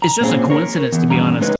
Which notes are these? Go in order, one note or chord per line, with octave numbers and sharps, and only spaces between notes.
A#5
A#2 C4 C#4 G#4
A#4 C#5
E2
E2 G2 C#3 A#5
A2 G#3 D#4 B4 C#5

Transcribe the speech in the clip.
it's just a coincidence to be honest.